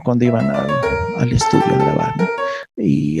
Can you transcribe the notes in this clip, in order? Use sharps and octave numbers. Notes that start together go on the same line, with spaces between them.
E5
E5
D5
C#5
A#4
A4
A4
G4
A4
A4
A#4
C#5